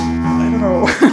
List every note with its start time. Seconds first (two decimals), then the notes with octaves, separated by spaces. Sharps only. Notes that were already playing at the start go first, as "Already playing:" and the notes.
Already playing: E2
0.24 E2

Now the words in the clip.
I don't know.